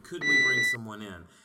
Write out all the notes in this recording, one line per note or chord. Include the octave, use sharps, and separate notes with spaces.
B6